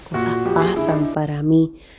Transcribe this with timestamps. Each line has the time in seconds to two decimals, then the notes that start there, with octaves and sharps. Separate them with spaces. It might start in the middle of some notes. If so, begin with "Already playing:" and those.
0.14 A#2 F#4
0.45 F2 G4
0.60 G#4
0.76 D3 E4
0.87 D#4
0.92 D4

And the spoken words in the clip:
cosas pasan para mí,